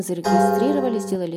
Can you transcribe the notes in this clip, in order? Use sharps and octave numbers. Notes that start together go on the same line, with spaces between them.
G2 F4 G#4 C5 G#5 A#5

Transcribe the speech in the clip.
зарегистрировали, сделали